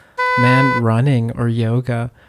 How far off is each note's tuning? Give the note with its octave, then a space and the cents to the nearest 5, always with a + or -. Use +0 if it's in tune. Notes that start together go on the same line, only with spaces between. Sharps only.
B4 +25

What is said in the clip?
man running or yoga